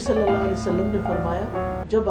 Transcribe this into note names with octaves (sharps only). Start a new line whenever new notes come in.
C#5
D5
A2 F5
A2
F5
F#3 D5
F#3 C#5